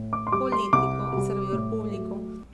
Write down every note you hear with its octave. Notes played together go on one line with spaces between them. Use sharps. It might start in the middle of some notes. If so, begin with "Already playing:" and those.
Already playing: A2
D6
C6
G3 D6
C6
C2 D6
C3 G3
A2
F#3 A3